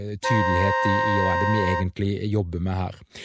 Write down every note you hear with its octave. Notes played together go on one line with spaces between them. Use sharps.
C5 A#5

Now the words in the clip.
tydelighet i, i hva er det vi egentlig jobber med her.